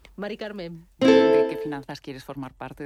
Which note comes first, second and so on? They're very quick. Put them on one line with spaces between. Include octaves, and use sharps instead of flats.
C4 E4 A4